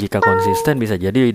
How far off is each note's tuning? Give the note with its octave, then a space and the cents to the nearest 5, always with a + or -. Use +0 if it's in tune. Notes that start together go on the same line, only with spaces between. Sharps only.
A#4 -30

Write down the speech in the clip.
jika konsisten bisa jadi